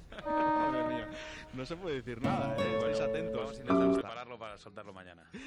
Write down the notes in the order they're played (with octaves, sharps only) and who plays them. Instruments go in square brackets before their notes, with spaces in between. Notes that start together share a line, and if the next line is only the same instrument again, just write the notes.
[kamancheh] D#4 [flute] D5
[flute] D#5
[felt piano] A2 [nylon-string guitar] C#3
[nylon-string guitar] A4 C#5
[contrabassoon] F#2 [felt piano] G4 E5 D6